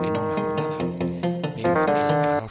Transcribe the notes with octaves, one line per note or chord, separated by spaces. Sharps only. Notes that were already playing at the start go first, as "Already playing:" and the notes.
Already playing: F2 D#3
D4
G#3
D3
F2
F2
F3
D3
F2 F3
D#3
D3 G#3
D#3